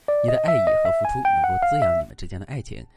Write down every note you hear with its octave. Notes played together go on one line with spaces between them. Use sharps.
D5
D#5
E5
D#5
E5
G#5
G5
F#5
F5
E5